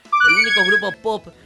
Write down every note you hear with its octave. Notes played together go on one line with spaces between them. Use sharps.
D6
F#6
D7
C#7
G#6